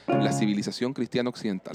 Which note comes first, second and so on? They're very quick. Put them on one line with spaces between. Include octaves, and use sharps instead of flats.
F4 C#3 G#3